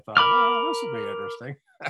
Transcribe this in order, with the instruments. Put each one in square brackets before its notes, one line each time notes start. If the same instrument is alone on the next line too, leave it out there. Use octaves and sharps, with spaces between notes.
[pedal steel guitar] A#4 B5 D6 F6